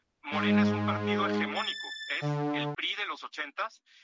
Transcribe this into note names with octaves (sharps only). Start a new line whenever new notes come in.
G#2 G#3
A6
D3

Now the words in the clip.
Morena es un partido hegemónico, es el PRI de los ochentas.